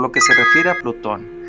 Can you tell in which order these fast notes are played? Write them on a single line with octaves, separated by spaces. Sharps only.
B6 D#6 C7 G#6